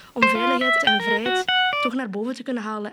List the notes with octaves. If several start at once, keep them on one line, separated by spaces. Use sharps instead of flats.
C5
F4
E5
G5
A#4
F#4
F#5
D5